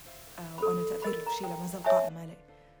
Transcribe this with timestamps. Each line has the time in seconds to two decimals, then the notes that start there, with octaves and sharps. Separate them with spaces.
0.58 A4 B5
1.02 A#4 D#5 B5
1.26 A#5
1.44 G5
1.85 C#5 E5 G#5 A5